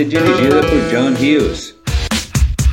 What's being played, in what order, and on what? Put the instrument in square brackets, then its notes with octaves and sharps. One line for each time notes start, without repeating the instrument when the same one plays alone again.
[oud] E3
F#3
E3
F#3
E3